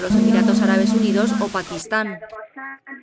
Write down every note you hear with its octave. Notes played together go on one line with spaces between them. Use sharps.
G#3 A#3